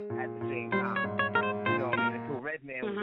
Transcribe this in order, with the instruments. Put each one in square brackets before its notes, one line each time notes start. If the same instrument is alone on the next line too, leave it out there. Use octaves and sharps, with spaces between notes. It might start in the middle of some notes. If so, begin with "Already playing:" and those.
Already playing: [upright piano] G#3
A#2
A#2
[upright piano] G3 [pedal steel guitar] C5
[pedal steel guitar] C#5
[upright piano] G#2
[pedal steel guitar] C#5
[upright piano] G#2 [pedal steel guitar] A#4
[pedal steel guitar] C5
[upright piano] A#2 [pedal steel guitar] C5
[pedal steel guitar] C5
[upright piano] A#3 [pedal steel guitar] A#4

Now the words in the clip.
at the same time. You know what I mean? Until Redman was Mhm.